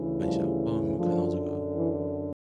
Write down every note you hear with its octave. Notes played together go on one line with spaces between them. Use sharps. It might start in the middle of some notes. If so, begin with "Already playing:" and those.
Already playing: D2 C#3 E3
F3 G3
F#2 D3 F3
E3